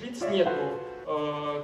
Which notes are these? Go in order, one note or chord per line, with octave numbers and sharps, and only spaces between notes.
F4 C#5 D5 E5
F4 F#4 A4 B4 C5